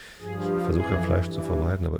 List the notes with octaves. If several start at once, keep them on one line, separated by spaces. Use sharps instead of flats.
G2 F3 G#4
F2 E3 G#4
G2 E3